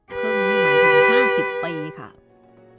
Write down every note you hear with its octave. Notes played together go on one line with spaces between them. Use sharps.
G4 B4